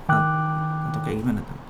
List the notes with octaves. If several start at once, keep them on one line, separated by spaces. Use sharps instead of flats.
D#3 G5 D6 F#6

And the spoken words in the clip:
At- atau kayak gimana tuh?